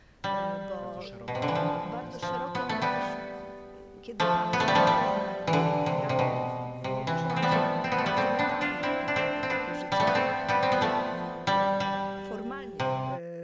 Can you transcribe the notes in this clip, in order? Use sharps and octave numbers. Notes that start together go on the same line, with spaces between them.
G3
B2
C3
D3
E3
F3
F3
B3
A3
G3 B3
F3 A3
B3
A3
G3
F3 A3
G3
E3
D3
C3
C3
B2
C3
E3
B3
C4
G3 B3
F3 A3
C4
B3
A3
G3 B3
A3 C4
B3 D4
D4 F4
C4 E4
D4
A3 C4
C4
B3 D4
G3
A3
B3
A3 C4
G3 B3
C4
B3
F3 A3
G3
G3
C3